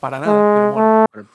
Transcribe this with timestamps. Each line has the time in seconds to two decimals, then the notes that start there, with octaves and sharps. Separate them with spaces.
0.26 G#3
0.76 A3